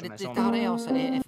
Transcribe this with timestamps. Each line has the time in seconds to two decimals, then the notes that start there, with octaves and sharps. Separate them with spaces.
0.37 A#3
0.90 C4